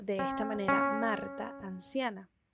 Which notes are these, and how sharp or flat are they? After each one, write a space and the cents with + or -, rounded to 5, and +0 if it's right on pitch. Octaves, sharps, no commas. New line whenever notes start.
C#4 -45
C#4 +0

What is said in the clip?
de esta manera Marta anciana,